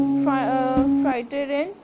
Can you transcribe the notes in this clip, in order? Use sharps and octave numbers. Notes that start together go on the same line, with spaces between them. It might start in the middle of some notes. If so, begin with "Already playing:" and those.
Already playing: C#4
C#4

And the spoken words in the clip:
frightened